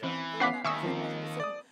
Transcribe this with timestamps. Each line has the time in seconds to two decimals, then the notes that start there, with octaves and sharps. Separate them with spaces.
0.03 E3 C4
0.40 B3 C#4 F5 F#5 D6 B6 C7
0.65 D#2 E5 G#5 C#6 D#6 E6
0.83 F3 A#3 C4
1.40 D5 D#6